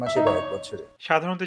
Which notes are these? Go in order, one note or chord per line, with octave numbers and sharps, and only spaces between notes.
E5
D#4
C#5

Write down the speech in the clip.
মাসে বা এক বছরে। সাধারণত